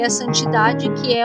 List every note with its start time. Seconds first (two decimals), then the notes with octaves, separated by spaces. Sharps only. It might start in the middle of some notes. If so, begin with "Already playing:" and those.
Already playing: C#4
0.08 G#3
0.28 D#3
0.46 D#3
0.66 C#4
0.85 G#3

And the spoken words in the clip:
é santidade, que é